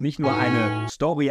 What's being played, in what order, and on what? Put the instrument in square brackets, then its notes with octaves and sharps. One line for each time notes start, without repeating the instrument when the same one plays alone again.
[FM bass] A2 [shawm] C#4 [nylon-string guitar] D#4 F#4 B4 [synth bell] G#5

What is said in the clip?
nicht nur eine Story,